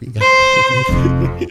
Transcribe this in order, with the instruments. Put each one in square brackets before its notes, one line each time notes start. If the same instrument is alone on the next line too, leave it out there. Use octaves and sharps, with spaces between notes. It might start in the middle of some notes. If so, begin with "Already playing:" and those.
[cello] C5
[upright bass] F1 C3 [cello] F2